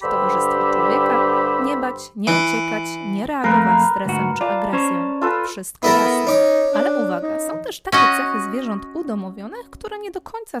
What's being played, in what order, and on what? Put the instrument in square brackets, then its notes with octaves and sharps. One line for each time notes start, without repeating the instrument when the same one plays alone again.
[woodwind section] G2 D3 G4 C5 B5 E6
[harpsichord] E3
[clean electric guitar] F2 A3 A#3 [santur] A#4 B4
[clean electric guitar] D2 G#2 F#4
[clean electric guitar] F4 [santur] D5 A5
[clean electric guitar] C#4 C5 C#5
[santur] F4 A4 B4
[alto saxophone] B3 [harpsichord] E4 A4 A#4
[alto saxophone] B3
[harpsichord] C#4 D6 [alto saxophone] D#4
[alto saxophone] D4
D#4
[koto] C#4 F#4 D#5